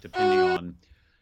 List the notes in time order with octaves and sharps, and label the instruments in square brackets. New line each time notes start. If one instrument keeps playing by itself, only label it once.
[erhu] F#4